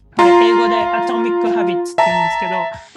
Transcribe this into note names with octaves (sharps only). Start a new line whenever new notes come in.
F4 A#5 C6
E5 A5 A#5